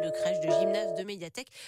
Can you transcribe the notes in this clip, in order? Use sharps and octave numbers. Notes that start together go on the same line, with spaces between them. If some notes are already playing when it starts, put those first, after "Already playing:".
Already playing: F4 A4 D5 D#5
D#5
F4 A4 D5 E5